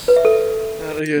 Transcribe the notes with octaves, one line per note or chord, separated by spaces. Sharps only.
B4
E5
A4